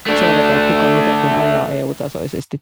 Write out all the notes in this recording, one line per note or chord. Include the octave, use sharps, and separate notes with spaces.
A3 D4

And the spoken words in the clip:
seurata, että kuka mitäkin ajaa EU-tasoisesti.